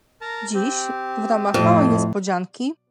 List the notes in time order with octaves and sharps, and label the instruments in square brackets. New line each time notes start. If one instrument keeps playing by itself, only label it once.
[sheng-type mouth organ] A#4 A5 A#5
C4 G4
[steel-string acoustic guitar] F2 [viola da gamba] A2 F3